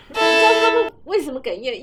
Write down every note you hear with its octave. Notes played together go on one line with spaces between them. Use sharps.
E4 A4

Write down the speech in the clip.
你知道他们为什么哽咽？